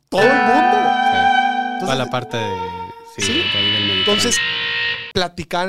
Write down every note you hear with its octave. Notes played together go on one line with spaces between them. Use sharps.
A3 B3 G5
A#4
D4 E4
A#4 C5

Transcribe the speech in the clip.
todo el mundo. sí. Entonces, Toda la parte de, sí, Sí. de, de ahí del Mediterráneo. Entonces, platicaban